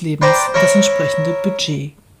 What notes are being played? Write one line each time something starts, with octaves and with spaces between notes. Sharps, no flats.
B4 C5 D5 G5 A#5
A#4 C#5 E5 A#5 B5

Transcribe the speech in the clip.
Lebens das entsprechende Budget